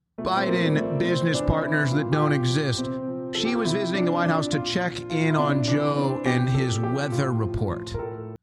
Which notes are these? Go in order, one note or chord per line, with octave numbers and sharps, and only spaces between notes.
A#2 A3
C4
F3 A#3
G3
F3 A3
C3 C4
E3 D4
E3 E4
A#2 F4
G4
F3 F4
F3
C3 C4
F3
F3 A4
G4
F4
C3 E4
F3 D4
F3 D4
A#2 F4
F3
F3 F4
E4
C3 D4
E3 D4
E3 C4
C3 G4
F3 A4
F3 G4
A2 F4
F3
F3
A#4
A2 A4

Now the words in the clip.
Biden business partners that don't exist. She was visiting the White House to check in on Joe and his weather report.